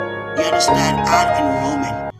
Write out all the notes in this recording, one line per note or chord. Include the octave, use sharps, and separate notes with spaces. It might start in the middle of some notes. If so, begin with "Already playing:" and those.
Already playing: G#1 G#2 F3 F4 A#4 C#5
D#5
F5
C#2 C#3 G#3 A#5
G#5
F5
D#5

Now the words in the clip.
you understand, and in Roman,